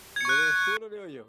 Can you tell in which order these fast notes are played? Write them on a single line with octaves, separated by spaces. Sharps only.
G#6 C#7 C#6 F#6